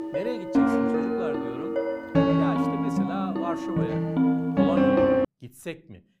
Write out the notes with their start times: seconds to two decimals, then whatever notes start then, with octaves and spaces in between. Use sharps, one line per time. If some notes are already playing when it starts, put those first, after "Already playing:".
Already playing: E4
0.14 C#5
0.55 A#3 C#4
0.94 A#4
1.34 E4
1.76 C#5
2.15 E3 C#4
2.56 C4
2.96 G3
3.36 E4
3.76 E3
4.17 C4
4.57 G3 C#4
4.77 C4
4.97 C4 E4